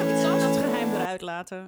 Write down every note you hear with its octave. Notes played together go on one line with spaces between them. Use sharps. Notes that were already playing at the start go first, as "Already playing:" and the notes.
Already playing: E3 A3 C#4
E3 B3 D4 A4 C#5